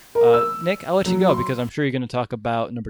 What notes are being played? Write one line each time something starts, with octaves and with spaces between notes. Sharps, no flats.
A#4
E6
F#3
C6